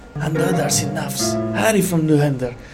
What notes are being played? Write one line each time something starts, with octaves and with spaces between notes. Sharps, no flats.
D3
D3 F3 C#4 F#4 A#4 B4
C2 C#5 F5
A2 F4 E5